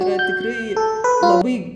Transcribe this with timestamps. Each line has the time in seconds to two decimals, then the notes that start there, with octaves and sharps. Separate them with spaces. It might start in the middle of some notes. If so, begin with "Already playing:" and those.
0.01 F#4
0.19 G6
0.76 A4
1.04 B4
1.23 F4